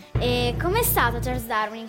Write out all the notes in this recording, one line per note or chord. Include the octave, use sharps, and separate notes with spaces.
A#1 A2 D3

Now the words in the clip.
E com'è stato Charles Darwin?